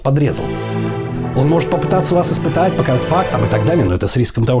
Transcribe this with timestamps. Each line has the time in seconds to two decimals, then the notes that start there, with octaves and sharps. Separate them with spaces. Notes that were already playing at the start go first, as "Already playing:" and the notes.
0.24 A2 E3 E4 G4
0.82 B2
0.88 E2
1.12 F#4 A4
1.42 E2 D3
2.00 A2 E3
2.30 G4 B4
2.59 F#2 E3 B4 D5
2.88 A4 C5
3.18 A2 E3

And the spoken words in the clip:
подрезал. Он может попытаться вас испытать, показать фактом и так далее, но это с риском того,